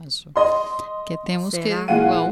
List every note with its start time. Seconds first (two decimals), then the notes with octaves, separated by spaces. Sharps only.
0.36 D#5 C6
1.88 A#2 E3 G#3 F5 F#5 D#7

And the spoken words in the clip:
acho. Porque temos Será? que vão,